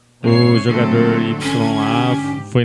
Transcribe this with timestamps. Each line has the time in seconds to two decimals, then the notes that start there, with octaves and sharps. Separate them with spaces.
0.24 G#1 C3 C4 C#5 C7
0.69 A2 D3 F#3 A3 C4 A4
1.42 A1 G#2 C#4 G#6
1.82 G4
2.14 G#2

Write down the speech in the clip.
o jogador Y lá foi